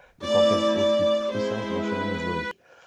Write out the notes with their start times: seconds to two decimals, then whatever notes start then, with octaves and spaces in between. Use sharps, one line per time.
0.23 A3 C4 E4 D5
0.76 D5
1.30 G#3 C4 E4 C5
1.83 B4